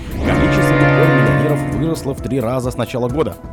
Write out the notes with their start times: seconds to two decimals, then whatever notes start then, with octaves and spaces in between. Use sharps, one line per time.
0.20 C#3 B3 D4 D#4 F4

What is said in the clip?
Количество биткоин-миллионеров выросло в три раза с начала года.